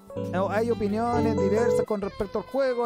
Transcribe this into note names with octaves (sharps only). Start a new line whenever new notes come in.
C#5
G#2 F#3 A3 C#4 B4
F#2 C#3 G#3 D4 A4
B4
B4
A4